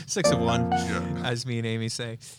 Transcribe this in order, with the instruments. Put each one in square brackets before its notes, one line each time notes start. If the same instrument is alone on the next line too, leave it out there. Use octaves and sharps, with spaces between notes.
[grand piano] F2 F3 A#3 F4 A#4 [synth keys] D5
[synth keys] F5
F#5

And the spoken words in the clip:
Six of one, Yeah. as me and Amy say.